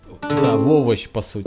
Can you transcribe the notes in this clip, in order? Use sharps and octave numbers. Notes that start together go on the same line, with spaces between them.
D4
D3
C#3
C4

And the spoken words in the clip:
Да, в овощ, по сути.